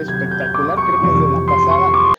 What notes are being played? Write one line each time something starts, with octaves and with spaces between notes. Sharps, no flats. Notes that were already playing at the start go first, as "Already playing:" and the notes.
Already playing: C3 D#3 F#3 G6
G#6
G6
D6
C#6
F2 C3 E3
C6
C#6
D6